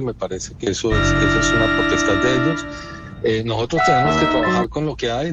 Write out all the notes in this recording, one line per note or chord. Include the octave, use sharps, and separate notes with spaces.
F#1 D4 E4 F6 A#6
E5 F#5 E6 B6
D#2 E5
D#4
F#3 C6 A6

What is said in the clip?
Me parece que eso es, eso es una potestad de ellos. Eh, nosotros tenemos que trabajar con lo que hay.